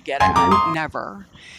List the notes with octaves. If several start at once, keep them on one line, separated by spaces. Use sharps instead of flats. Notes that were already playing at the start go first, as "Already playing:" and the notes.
G#5 C6
A#5 D6
C6 D#6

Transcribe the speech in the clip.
get at. Never.